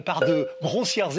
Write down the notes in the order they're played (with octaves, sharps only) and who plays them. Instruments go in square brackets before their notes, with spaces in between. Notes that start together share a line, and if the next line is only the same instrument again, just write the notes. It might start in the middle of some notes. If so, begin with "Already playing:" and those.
[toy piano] C5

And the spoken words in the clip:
par de grossières